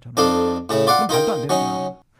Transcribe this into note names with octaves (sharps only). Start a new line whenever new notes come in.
F2 D4 D#4 A4 F5
A2 C#3 E4
F4 D5 F5 F#5
D#4 F4 A#4 G5
F#3 C#4 D#4